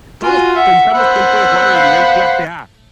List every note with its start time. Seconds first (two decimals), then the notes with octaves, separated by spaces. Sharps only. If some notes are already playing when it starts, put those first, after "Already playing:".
0.23 F4 F#4 G#5
0.55 E5 F#5
0.95 C5 F#5 B5 E6
1.73 F5